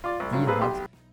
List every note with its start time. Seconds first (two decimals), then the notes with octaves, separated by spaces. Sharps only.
0.04 F4 D5
0.20 C2
0.33 G2 F#3
0.47 A#3 C4 G#4 A4 B4
0.61 B1 G4 C6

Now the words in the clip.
die hat